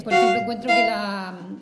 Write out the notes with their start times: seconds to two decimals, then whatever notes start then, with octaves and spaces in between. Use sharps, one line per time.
0.11 F#4 F5
0.68 E4 F5